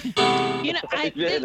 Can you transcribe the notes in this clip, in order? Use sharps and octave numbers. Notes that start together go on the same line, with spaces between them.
E2 A2 C3 G#3 A3 B3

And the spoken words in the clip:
You know, I I did.